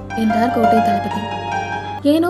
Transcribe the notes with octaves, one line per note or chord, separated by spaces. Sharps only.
G5
F5
D5
F5
G#5
G#5
A#5
G#5
G5
G#5